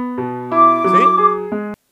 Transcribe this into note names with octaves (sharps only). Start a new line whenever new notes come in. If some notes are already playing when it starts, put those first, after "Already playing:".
Already playing: B3
B2
E4 D6
F#3
G#4
G#3